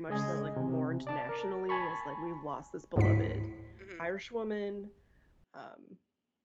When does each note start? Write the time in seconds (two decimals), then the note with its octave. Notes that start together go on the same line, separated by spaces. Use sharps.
0.09 C#3 G#3 D#5 G#5
0.56 C3
1.07 D5 A5 D6
1.29 A#4
1.69 G#5 A5 B5 C#6
2.96 D2 G#2 E4 B6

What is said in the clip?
much so like mourned nationally as like we've lost this beloved Mhm. Irish woman. Um,